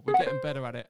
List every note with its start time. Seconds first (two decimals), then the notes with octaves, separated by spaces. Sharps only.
0.08 G#4
0.14 F#5
0.20 C#5
0.27 C5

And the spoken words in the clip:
We're getting better at it.